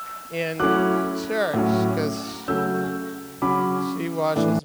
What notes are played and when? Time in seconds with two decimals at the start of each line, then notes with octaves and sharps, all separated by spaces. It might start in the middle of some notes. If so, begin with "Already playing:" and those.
Already playing: E6
0.60 F#3 A3 C#4 E4 D6 F#6
1.54 A2 F#3 C#4
2.48 C#3 F#3 A3 C#4 E6 G6
3.42 C#3 F#3 C#4 B5 D6
4.36 A2 E3 A3 D4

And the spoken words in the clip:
in church because she washes